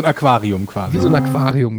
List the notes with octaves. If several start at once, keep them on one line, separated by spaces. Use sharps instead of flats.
C#3 C4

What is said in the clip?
ein Aquarium quasi. wie so ein Aquarium,